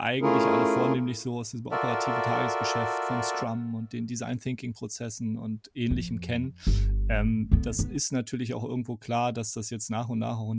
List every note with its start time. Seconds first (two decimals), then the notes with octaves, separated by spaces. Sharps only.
0.22 A3 C#4 E4 F4 G#4 A#4
1.71 F4 F#4 A4 A#4 D5 E5
5.90 F2
6.67 G1
7.52 D3 B3
7.79 B3